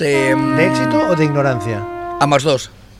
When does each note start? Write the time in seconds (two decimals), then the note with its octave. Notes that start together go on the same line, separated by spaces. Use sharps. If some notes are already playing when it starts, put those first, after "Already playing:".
0.14 D#4
1.41 F4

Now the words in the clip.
Em, ¿De éxito o de ignorancia? Ambas dos.